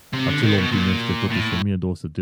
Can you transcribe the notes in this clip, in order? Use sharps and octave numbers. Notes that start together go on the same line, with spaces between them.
C3
D3
D#3
B2
A#2
A2